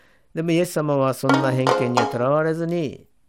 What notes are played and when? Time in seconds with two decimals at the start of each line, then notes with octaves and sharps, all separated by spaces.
1.29 C#4 D#4
1.67 F3 G#3 C5
1.97 C#3 G#5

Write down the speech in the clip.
でもイエス様はそんな偏見にはとらわれずに